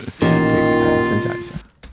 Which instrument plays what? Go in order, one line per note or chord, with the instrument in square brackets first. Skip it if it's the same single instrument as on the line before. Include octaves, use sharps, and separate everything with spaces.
[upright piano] A1 [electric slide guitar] A#2 [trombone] D#3 [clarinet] F4